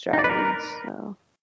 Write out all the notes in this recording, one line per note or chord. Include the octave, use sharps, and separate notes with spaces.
D#4
D5
B4
A#4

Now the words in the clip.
dragons. So,